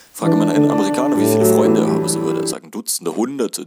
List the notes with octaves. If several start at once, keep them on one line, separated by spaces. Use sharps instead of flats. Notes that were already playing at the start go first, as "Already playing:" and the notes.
E3 D4
D3
D4
A2 G3
F#3
E3
G3